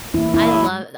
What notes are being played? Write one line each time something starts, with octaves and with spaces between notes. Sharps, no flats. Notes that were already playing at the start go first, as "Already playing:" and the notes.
E3 A#3 E4
E4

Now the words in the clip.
I Um, love.